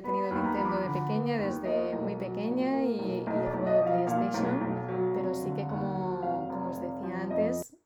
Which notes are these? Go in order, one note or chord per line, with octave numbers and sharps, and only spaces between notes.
B3 B5
B5
D#2
A#5
F3 B5
D6
D3 B5
B3
D#2
A#3 D#5
B1
F#3
A#2
A#3
B1
B1 D#5
D5
B1
D#5
F3
F5
A#2 F5
B1
B1
F#3
F1
D3
D#2 F#5
F#3 F#5
F1 F5
F1
F1
F3
F2 D#5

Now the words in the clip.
tenido Nintendo de pequeña, desde muy pequeña, y, y he jugado PlayStation, pero sí que como, como os decía antes,